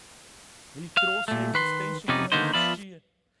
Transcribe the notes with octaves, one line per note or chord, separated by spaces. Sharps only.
F5
A#2 A3
D#3 B4 C6
F2 C3 B3 C#4 D#4 D5
D3 D#3 A#3 B3 D#4 C5
F3 B3 F4 D5 E5 B5